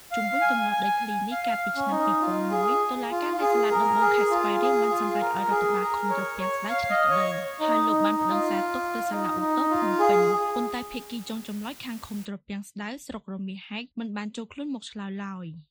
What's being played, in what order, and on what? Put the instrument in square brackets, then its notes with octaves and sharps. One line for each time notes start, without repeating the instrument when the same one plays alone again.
[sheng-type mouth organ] F5
G#5
G#5
F5
F5
C#4
D#4
F4
G#4
F4
F4
G#4
A#4
G#4
F4
G#4
F4
A#4
G#4
A#4
C#5
C#5
F5
D#5
C#5
D#4
D#4
D#4
F4
F4
D#4
D#4
F4
G#4